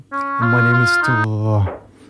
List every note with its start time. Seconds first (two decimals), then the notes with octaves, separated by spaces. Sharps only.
0.12 C#4
0.42 F4
0.73 F4
1.03 D#4